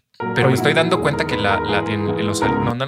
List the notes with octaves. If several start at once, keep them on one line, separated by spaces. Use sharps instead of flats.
A#2 F#3 A#4
F#4
A#2 F#3 E4
E4
E2 D#3 G#3 G#4
A#4
E2 D#3 G#3 B4
A#4
G#2 E3 G#3 G#4
G#2 E3 G#3
C#2 B2 G#3 A#4